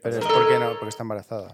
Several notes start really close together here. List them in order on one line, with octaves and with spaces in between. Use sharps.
A#4 D#5 A4 C#5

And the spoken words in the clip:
Pero es porque no, porque está embarazada.